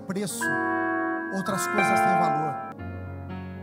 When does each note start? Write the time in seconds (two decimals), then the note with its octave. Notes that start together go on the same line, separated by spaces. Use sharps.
0.41 E4 F#4 B5 G6 G#6
1.46 F4 E6
1.78 A3 G5